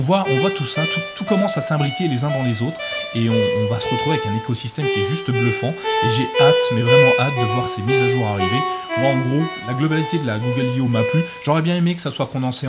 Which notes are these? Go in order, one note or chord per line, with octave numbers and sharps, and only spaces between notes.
G4
D5
E5
F#5
E5
D5
B4
A4
G4
G4
A4
B4
B4
F#4
G4
F#4
E4
F#4
A4
B4
B4